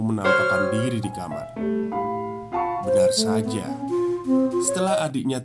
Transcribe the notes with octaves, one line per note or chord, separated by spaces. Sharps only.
F#3 C5 C#5 F6
E5 G5 D#6
G#5
E5
G3 A3
A2 G4 F5 B5
F4 F5 F#5 A5 B5 C#6
C5
A3
B3
C#4
F4
C4
F4
C#5
D#5